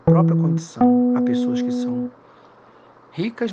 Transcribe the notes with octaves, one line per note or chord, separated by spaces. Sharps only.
E3
B3